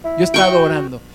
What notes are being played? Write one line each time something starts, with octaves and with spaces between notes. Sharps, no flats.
E4
F#4 G5 C#6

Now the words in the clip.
Yo he estado orando.